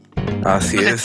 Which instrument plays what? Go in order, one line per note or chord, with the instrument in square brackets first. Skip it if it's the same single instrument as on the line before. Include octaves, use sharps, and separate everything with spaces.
[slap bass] G1 C3 F#3
G2 A#3
G#1 C#2 G2 A#2
B1 F2 F3 A#3
A#3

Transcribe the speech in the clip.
Así es.